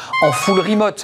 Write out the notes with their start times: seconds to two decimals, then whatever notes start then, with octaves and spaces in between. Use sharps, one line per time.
0.13 C6
0.23 F#5
0.33 D#6
0.42 C#6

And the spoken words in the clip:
en full remote.